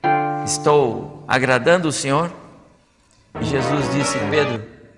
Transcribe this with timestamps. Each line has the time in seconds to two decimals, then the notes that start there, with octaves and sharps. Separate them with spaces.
0.04 D3 F4 G5
3.35 E2 D#3 A3
3.57 G3 A3 B3 D#4 F4
3.76 C2 F#3 B3 C#4
3.99 C#4 D4 A#4 C#5 E5 G#5
4.19 G#2 D3 G3
4.32 D4 G#4 D5 D#5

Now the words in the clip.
estou agradando o Senhor? E Jesus disse: Pedro,